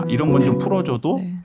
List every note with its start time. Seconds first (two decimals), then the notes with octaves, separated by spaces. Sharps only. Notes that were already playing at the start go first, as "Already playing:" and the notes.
Already playing: E3 B3
0.27 C#3 F#3 B3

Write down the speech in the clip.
음. 이런 건 좀 풀어줘도 네.